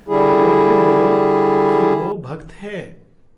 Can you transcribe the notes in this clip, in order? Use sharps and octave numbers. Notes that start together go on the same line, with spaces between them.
D3 G3 E4 G#4